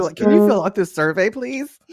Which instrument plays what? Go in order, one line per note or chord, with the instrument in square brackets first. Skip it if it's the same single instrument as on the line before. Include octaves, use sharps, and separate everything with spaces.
[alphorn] G#3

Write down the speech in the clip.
like, Can you fill out this survey, please?